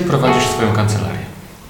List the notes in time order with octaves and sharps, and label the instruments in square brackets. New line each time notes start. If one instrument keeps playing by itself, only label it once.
[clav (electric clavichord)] F#4 G#4 A4 E5